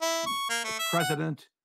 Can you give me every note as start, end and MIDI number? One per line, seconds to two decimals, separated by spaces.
0.02 0.23 64
0.26 0.46 85
0.50 0.59 58
0.64 0.75 57
0.79 0.98 76
1.00 1.12 78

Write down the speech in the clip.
The president